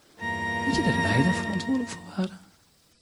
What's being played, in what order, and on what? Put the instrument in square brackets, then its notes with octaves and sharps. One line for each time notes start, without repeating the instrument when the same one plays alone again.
[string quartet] E2 G2 A#3 F4 A#5 A#6